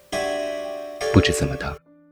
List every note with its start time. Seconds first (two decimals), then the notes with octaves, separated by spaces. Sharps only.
0.13 D4 F#4 G4 E5 G#5 C6
1.01 G4 A4 C#5 D5 F5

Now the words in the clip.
不知怎么的。